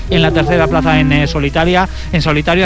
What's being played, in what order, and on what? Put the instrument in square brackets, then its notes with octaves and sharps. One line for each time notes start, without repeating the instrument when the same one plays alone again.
[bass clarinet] C3
A2
D3
C3
C4
C4
E3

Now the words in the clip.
en la tercera plaza en eh, solitaria, en solitario.